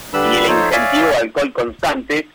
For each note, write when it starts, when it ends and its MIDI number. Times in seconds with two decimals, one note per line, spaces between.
0.14 0.47 50
0.14 0.47 55
0.14 0.47 62
0.14 0.47 71
0.14 0.47 83
0.14 0.47 88
0.48 0.69 53
0.48 0.69 63
0.48 0.69 69
0.48 0.69 72
0.48 0.69 73
0.72 1.10 73
0.72 1.10 74
0.72 1.10 76
0.72 1.10 77
0.72 1.10 80